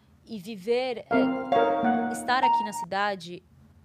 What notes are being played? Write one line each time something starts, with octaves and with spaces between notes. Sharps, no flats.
C4 A#4 F5
D#4 A#4 C#5 F5
A#3 F#5
A#5